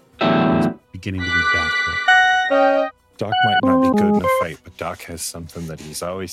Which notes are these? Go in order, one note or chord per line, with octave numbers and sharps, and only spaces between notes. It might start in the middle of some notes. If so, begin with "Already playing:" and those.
E2 A2 D3 F#3 G4 E5
D6 F#6 B6
F#5 A#6
C#4 D#5 G5
F#5
C4
G#3
C5